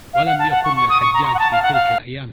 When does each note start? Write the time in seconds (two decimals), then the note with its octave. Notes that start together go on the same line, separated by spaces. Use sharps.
0.14 F5
0.26 F#5
0.39 A5
0.51 F#5
0.64 C#6
0.76 C#6
0.89 D#6
1.02 C#6
1.14 A#5
1.23 C6
1.27 A#5
1.34 F#5
1.39 A5
1.52 F5
1.62 F#5
1.74 F5